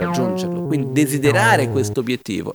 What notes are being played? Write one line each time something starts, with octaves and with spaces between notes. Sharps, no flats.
F3
F#3
F3
C#3
C3
C3
A#2
G#2